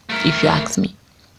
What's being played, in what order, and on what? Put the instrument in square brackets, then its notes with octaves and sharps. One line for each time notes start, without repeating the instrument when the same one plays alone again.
[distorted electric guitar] A3 A#4